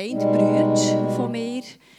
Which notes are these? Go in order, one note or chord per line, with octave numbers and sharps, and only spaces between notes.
B2 G3 G#3 D#4